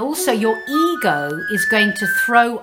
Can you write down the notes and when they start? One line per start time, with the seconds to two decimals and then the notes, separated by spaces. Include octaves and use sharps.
0.16 F#4
0.41 A6
0.73 D#6
0.94 F#6
1.37 G#6
1.55 A6
2.02 G6